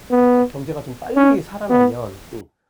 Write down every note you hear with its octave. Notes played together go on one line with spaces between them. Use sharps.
B3
C#4
B3